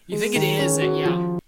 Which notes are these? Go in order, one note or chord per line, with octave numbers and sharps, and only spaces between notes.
G#3
D#3
C#4
F#4
F3